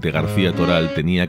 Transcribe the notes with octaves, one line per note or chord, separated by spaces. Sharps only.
G#2
C#4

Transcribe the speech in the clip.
de García Toral tenía